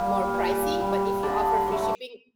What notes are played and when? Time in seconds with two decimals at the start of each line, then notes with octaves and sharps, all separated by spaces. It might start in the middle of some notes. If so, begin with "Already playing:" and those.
Already playing: A#2 G3 A#3 G5
0.34 A#2
0.78 G3 A#3
1.23 D3 D5
1.67 F#3 A3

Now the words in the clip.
more pricey but if you offer free shipping